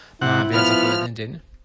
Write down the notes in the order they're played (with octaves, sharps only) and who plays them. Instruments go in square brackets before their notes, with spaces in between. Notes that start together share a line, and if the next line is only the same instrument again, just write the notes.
[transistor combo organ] C3 F#5 [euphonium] E4
[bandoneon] F3 [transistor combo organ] B3 [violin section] F6